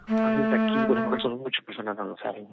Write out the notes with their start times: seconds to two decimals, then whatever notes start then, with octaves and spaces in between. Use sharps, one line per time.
0.09 A3